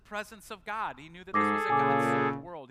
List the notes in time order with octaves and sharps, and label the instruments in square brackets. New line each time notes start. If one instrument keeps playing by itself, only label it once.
[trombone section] G#2 [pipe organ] G#4 A4 [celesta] D6 A#6 C7
[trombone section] A#2 C#3 [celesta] G#5 D6